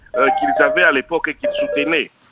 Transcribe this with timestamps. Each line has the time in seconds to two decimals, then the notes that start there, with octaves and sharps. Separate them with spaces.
0.14 D#5
0.28 G5
0.42 F5
0.56 D#5
1.44 D5
1.58 D5
1.72 B4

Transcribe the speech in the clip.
euh, qu'ils avaient à l'époque et qu'ils soutenaient.